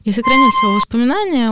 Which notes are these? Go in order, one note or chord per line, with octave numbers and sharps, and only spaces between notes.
C6
C6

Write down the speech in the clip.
И сохранились его воспоминания.